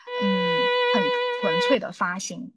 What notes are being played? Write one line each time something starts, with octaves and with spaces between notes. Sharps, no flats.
B4
B4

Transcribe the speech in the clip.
嗯很纯粹的发心。